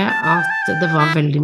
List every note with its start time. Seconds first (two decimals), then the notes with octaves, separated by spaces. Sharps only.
0.08 A5
0.23 A5
0.38 G5
0.50 A5
0.63 G5
0.98 E4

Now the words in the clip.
at det var veldig